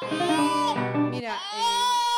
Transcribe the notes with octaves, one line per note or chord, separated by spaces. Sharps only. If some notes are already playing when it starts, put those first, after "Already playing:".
B2 G3 C5
D#4
F4
D#4
D4
B2 G3 B3
D4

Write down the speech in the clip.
Eh, mira, eh,